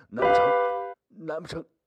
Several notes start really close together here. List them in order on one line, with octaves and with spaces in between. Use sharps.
G4 B4 F5